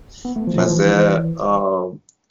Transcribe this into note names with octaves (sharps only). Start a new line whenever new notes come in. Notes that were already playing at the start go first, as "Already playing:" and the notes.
B3
A3
F3
F3
E3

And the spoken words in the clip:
Sim. Mas é, uh,